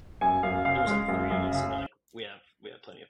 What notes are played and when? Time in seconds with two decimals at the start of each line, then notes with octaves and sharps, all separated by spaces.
0.21 F#2 G#5
0.43 F#2 F5
0.65 C#3 F5
0.87 G#3
1.08 F#2
1.30 F#2
1.51 C#3